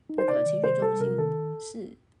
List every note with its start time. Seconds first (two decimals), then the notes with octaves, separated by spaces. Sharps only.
0.10 D#4
0.18 C5
0.28 C3 D5
0.46 D#3
0.64 C3 C5
0.81 G3 A4
1.00 C3 A#4
1.18 D#3 A4